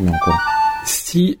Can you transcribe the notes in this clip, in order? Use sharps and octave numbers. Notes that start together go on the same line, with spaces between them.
G5
D6
A#5
F#6
A5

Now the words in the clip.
mais en courant. Si